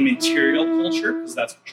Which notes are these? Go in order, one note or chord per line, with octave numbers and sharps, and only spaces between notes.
E4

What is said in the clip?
material culture because that's what